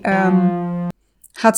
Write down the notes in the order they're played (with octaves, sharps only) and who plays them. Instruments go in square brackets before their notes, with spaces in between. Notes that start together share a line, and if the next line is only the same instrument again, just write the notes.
[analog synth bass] F3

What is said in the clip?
ehm, gaat